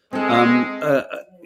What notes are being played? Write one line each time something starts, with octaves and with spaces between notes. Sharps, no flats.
G#3 C4 A4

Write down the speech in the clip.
Um, uh,